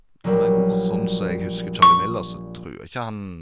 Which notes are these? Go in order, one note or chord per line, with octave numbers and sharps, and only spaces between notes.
A#1 F#3 G3
C#6